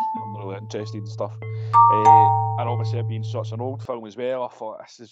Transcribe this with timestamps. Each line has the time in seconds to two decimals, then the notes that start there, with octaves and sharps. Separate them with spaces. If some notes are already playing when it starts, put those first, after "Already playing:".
Already playing: A5
0.17 A2
0.80 A2
1.42 A2
1.74 A#5 D6
2.05 A2 G5 A#5
2.68 A2